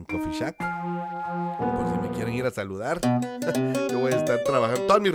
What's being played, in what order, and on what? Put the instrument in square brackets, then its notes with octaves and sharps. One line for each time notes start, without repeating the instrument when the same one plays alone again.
[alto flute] D#4 [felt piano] D7
[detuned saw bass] F3 [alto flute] G#5 [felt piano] F6 C7
[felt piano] D#1 B3
[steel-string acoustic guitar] B2
B3
D4
C3
C#4
B3
D#3
D5
C#5
G3